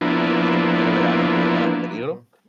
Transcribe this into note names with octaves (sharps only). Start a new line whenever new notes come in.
F3 A#3 B3 D4 E4